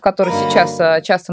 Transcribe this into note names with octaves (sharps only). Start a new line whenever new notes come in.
A#4
G2 D3 F#3 A#3 D#4 B4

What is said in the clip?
который сейчас э, часто